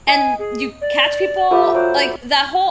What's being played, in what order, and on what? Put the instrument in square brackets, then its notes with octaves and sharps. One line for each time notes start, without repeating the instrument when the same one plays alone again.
[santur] D#5 [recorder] G#5
[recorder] G#4
D5
[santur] F3 A3 B5 [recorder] G4
[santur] F#3 D5 [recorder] C5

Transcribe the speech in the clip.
And you catch people like that whole.